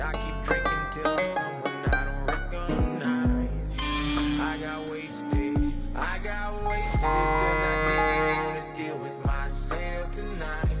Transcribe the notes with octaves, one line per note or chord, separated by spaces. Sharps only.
A3
C5
G4
D#4
F#3
G#5
F#4
G5
F#5
D3 D#3 G#3 A3 B3
B2 B3
D4 C6
G#5 C7
D#3 G5 A#5 C6
B5
G#5